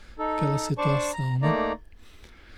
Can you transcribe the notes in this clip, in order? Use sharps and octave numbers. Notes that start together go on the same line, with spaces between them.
D#4 A4
D4 C5 D5 A5 C#6
A#5
A3 A#3 D#4 D5 A#5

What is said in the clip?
aquela situação, né?